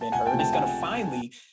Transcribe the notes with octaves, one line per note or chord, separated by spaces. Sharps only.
A5
C#2 F#5 G#5
G5 A5
C3 F3 A3 C4
G5 A5
F#5 G#5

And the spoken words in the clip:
been heard. It's going to finally,